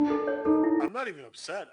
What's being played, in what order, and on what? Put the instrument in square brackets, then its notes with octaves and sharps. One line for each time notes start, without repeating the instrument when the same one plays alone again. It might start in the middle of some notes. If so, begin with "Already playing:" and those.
Already playing: [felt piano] D4
[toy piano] A4
C#5
[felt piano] D#4 [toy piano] A4
[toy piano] E4